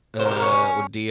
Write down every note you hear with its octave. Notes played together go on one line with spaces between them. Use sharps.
C5
A#4
G4
A#4
C#4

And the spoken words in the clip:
Eh, och det